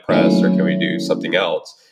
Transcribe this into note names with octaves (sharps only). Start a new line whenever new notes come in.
D#3 F#3 A3 A#3 C#4 E4